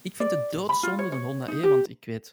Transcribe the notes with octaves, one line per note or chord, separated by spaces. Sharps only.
D5
B5
F4
C#5
C#5
D#4
G4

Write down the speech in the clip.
Ik vind het doodzonde, de Honda E, want ik weet...